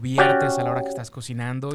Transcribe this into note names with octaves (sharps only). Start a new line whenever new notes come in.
C#4 F#4 G4 D5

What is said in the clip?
viertes a la hora que estás cocinando